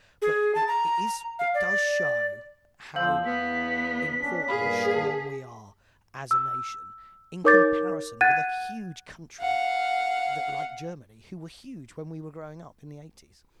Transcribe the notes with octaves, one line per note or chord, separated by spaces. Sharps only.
G#4
A5
A#5
F5
D5
E2 F3 C5 F5 E6 G6 F#7
E2 B3 B6
C#4 D4
G2 A#2 G#4 F5 B5
A5
E6
D#4 A#4 C#5 D6 G6 A6
F#5 F#6 G#6 A6 D#7
F5 F#5